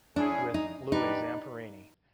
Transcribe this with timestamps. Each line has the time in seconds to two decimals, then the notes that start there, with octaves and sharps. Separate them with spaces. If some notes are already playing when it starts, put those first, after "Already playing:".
0.15 C#4 D4 E4 G#4
0.54 D#4
0.92 B3 D4 D#4 G4 B4 D5